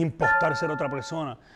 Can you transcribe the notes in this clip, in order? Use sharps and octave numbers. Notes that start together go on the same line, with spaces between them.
C#5 A5 F6 A6